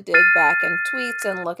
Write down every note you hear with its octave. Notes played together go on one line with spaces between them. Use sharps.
F6 A6 C7 D#7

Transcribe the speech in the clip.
dig back in tweets and look